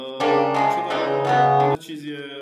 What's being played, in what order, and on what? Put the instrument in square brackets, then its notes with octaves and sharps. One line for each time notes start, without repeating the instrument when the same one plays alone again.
[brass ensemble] C#3 [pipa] G3 A#3 D4
[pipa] C3 F3 G#3
[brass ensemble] C#3 [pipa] E3 G3 C4 D#4
[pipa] B2 F#3 B3
D3